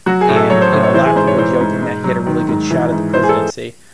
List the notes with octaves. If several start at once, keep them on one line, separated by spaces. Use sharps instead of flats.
F#3 F#4
G#4
A2
A4
F#3 C#5
C5
A2 C5
C#5
E3 C5
G#4
G#2 C5
C#5
E3 C5
G#2
G#2
F#3
D#3
G#2
E3
G#2
E3 C5
G#4
A4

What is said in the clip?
and you know a lot of people joking that he had a really good shot at the presidency